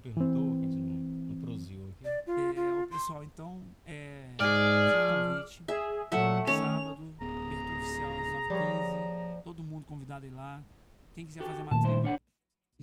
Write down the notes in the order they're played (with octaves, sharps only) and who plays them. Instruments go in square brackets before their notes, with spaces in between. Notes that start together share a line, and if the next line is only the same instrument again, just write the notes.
[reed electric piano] E3 C4
[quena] D5
F4
F4
C6
[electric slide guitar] G#2 [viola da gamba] G#4 [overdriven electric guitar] D5 [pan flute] F6
[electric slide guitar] F3
[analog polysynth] G#4 [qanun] E5
[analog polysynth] A#2 F#3 [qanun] A3 E5 [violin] F#5
[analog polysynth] D#3 A3 [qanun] C#4 [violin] F7
[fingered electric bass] D1 B3 [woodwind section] G#4 A#5
[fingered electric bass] F3 [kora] G3 A#3 C#5
[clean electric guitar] F#4 G4 A4
[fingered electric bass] A#2 D#3 A3 [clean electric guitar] A5
[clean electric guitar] G2 E4 C5
D4 C#5 F#5